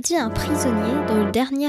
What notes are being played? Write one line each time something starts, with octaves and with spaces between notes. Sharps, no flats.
F#2 F3 G#3 D4 E4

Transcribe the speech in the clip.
dit un prisonnier dont le dernier